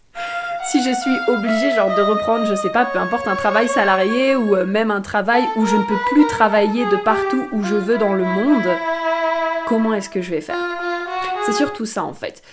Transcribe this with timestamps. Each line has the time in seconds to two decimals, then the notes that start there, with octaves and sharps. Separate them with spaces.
0.16 F5
0.60 F#5
1.02 F5
1.46 E5
1.89 D#5
2.32 D#5
2.75 C#5
5.34 A4
5.62 A#4
5.91 B4
6.19 A#4
6.49 A4
6.78 G#4
7.07 G4
7.63 F4
7.93 E4
8.21 E4
8.50 E4
10.51 F4
10.80 F4
11.09 F#4
11.37 G#4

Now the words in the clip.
Si je suis obligée, genre, de reprendre, je sais pas, peu importe, un travail salarié ou euh, même un travail où je ne peux plus travailler de partout où je veux dans le monde, comment est-ce que je vais faire? C'est surtout ça, en fait.